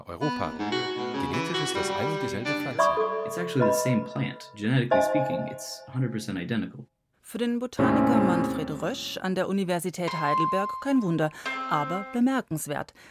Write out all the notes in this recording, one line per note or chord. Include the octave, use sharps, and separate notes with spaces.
B3
D#2
G#2
F#4
B2
C#3
E3
F#4
G3
G3
D4
D5 E5 B5 C#6 D#6
A4 D6
B4 D#5 B5
D#4 C5 D#5 E5 G#5 A5
D#2 A2 C3 G3 C4 C#4
C6
C4